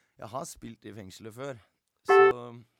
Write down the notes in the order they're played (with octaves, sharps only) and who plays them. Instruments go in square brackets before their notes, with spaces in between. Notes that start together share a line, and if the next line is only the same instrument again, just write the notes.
[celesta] G4 F#5 [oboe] A4